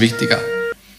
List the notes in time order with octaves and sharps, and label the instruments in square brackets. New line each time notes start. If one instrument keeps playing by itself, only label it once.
[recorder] A#4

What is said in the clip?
wichtiger?